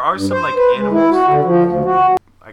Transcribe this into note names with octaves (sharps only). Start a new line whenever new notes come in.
G2
C5
B4
G#3
E4
F#4
D3
F3
D2
F#4